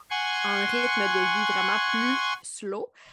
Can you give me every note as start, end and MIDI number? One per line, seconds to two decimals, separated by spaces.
0.10 2.33 78
0.10 2.33 80
0.10 2.33 84
0.10 2.33 85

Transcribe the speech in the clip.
un rythme de vie vraiment plus slow,